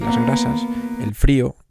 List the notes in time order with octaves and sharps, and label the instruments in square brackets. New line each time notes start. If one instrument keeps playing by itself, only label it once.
[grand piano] A#3
B3